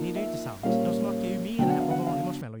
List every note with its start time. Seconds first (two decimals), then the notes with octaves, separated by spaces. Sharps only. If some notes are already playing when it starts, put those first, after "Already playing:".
Already playing: F3 A#3 D#4
0.16 E5
0.63 A#2 G3 A#3 C#4 F5
1.59 D3 F#3 B3 G5
1.69 F#5
1.80 F5
1.90 F#5
2.07 F5